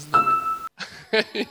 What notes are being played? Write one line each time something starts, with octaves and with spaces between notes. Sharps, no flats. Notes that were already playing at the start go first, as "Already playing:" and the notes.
E6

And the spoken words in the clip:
znamená.